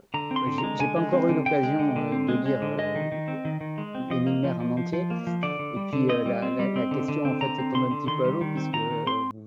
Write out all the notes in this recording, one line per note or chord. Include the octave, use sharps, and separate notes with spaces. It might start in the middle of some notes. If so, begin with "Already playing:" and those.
D3 A#5
C4
C6
D3
A#5
G#3
D3 G#5
G#3
C4
D3
D3 G5
G#3
D3
D3
C4
G#3
G#3
D3
G#3 D#5
D#3
D#3
C4
D#3
D#3
G#3
C4
F3 D#5
A#3
F3
F3
F3
F3
A#3
F3
D3 D5
D3
G3
D3
C4 D#5
G3
C4
G3
C4
D3
D3
C4
D3 A#5
C4
D3 C6
D3
D#3 C6
G3
D#3
C4
D#3 A#5
D#3
C4 C6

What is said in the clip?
j'ai pas encore eu l'occasion de lire l'énigmaire en entier. Et puis la, la, question en fait tombe un petit peu à l'eau puisque vous